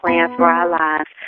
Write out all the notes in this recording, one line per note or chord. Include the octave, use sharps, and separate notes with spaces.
B3 B5
B3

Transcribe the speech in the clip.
plan for our lives,